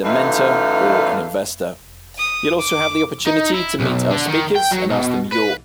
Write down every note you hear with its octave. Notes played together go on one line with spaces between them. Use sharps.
F#2 A2 E3 A3 D#4 F5
D#6
D6
D#4
E4
B1
D3
D#3
G5
F#3
B2
B4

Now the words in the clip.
a mentor or an investor. You'll also have the opportunity to meet our speakers and ask them your